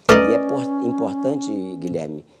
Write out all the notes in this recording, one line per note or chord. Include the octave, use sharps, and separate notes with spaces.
A3 C#4 D#4 B4 D5 D#5